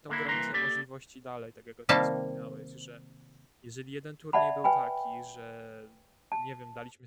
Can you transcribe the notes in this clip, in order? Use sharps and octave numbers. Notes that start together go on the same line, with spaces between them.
D3 A#3 E4
C2 E3 A#3 B4 A#5 C6
A#3 G4 A4 D5
C3 D#3 G3 A#3 F5 A5
D5 E5 F#5 A5 B5
B4 G5 G#5 B5
A5